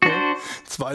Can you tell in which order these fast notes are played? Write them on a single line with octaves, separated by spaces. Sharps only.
F#4 D4 C5